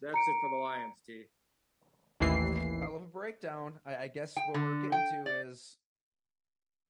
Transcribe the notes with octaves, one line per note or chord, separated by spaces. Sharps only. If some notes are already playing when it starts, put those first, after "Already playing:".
A#5 C#7 D7
A1 D#2 E3 C7
G5
D3
G5
D5